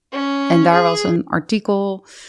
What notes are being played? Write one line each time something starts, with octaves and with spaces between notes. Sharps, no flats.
C#4
G#4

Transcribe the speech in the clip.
En daar was een artikel,